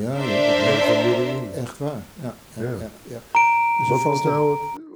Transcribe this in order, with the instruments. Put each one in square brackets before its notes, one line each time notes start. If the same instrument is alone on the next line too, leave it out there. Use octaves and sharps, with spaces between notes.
[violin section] D4 A#4 C5 E5
[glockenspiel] A#5 D7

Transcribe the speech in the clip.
Ja, joh. Ik leef er middenin. Echt waar, ja. ja, Ja. ja. Dus Wat was nou het,